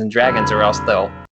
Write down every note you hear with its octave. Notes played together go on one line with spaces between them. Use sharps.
B1 E2 C#3 G#4 A#4 B4 E6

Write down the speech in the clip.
and Dragons or else they'll